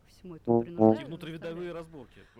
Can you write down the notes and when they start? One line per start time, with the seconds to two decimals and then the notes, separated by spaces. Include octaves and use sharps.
0.48 A#2
0.80 A2